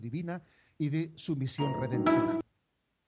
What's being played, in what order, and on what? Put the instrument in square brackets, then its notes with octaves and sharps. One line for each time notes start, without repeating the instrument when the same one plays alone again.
[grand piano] D1 A#5 F7
G2 D#3 F#3
[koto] E4